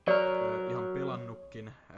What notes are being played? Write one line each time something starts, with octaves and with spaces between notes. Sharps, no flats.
F#3 A#4 C#5 D5